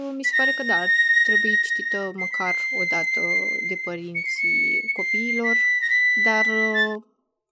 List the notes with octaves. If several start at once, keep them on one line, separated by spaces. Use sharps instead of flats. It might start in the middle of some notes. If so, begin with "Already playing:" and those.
B6
A#6
C7
B6
C7
C#7
C7
C#7
C7
B6
A#6
B6
A6